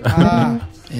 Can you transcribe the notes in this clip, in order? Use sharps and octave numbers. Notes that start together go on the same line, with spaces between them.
F3
G#3
A#3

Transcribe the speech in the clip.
Ah,